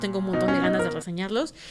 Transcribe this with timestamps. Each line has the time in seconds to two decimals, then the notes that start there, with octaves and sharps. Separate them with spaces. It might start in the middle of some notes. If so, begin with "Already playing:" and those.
Already playing: A#2
0.33 B2 D#4
0.48 C#4
0.63 D#4
0.79 A#4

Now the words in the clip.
Tengo un montón de ganas de reseñarlos.